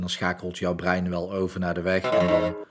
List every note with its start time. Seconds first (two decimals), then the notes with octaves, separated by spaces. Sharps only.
2.04 B2
2.12 A2
2.20 F2
2.28 G#2